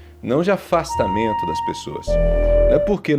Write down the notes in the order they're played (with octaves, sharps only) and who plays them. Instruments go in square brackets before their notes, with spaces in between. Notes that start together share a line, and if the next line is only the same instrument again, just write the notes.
[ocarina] A#5
[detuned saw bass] E1 [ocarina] D5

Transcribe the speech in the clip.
não de afastamento das pessoas. Não é porque